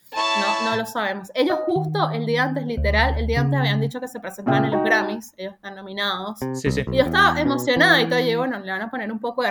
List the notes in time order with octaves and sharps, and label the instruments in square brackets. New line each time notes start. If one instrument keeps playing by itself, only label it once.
[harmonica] E4 C#5 [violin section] A5
[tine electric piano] D#5
D#3
D2
C#3
[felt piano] A#2 C#3 G#4 E5 G5
D#4 F#4 G5
[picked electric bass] C3
C2
B1
E2
B2
E3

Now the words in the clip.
no, no lo sabemos. Ellos justo el día antes, literal, el día antes habían dicho que se presentaban en los Grammys, ellos están nominados. Sí, sí. Y yo estaba emocionada y todo, y bueno, le van a poner un poco de